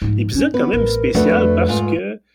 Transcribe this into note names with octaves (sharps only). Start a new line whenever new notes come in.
G#2 F3
C4 C#4
B3 B4
A1 A#4
F2 A3 D4 F#4 B4
G#2 F4